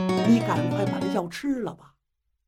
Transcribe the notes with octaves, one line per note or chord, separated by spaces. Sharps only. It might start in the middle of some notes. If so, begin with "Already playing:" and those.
Already playing: F#3
F#4
D#4
B2 E4
D#4
B2 D4
D4
F#3 C#4
C#4